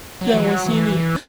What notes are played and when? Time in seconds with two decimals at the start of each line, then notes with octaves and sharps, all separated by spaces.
0.21 F#3
0.33 E3
0.44 F#3
0.66 E3
0.88 E3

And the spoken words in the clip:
：“在我心里，